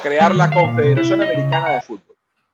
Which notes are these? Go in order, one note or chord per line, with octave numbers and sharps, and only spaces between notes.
G3
D#3
F5
A#2
C3
E4
D#5
C#3
A#5
F#5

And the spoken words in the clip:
crear la Confederación Americana de Fútbol,